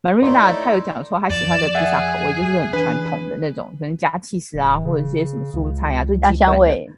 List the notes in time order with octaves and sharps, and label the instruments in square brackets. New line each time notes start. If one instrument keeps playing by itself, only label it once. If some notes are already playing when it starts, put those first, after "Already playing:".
[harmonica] A3 D#4 E4 [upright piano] C#5 D5 C6
[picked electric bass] F2 [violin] D5 E7
[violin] G#4 [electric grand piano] E5 F#5
[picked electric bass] E3 D4 [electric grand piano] B4
[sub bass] D1
C#3
C#2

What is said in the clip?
Marina 她有讲说她喜欢的披萨口味就是很传统的那种，可能加起司啊，或者这些什么蔬菜啊，最基本的香味。